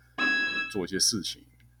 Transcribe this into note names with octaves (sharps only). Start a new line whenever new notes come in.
E6 G#6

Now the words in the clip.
呃做一些事情。